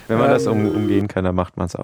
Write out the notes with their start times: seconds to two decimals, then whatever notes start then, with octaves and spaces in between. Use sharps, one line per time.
0.25 A#4
0.52 G4
0.59 D#4
0.65 F4
0.75 D#4
0.84 D4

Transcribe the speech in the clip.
Wenn man das Ähm, um, umgehen kann, dann macht man es auch.